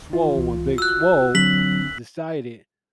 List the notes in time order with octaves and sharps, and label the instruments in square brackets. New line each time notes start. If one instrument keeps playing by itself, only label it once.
[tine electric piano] E3 [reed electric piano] F4
[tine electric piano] C#2 E3
[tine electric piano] F#4 [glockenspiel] E6 F#6
[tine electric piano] D3 C4 D4 [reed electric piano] F#3 [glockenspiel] B6 F#7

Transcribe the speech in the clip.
Swole when Big Swole decided